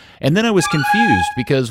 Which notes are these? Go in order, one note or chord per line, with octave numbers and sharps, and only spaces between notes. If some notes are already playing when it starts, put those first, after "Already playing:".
G#5
D6
F6
F#6
G#5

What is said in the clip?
And then I was confused because